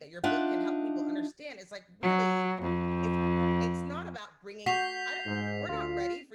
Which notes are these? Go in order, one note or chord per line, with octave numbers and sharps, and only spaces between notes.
D4 D#4 F4 E5 F#5
F#3
F2
F#4 G6 B6 C7 F7
G#2
D2 F4